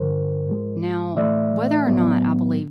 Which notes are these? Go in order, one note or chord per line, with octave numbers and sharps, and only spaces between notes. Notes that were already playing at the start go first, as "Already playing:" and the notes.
Already playing: G2 D3 F3 A#4 C5
G#2 F3 G#3
A2 E3 A3 D5 E5
A2 F#3 B3